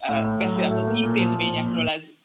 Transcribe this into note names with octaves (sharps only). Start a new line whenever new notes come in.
A2
A2
F#3
A2
A3
A#3
A#2
F3
A#2
A#2
A#2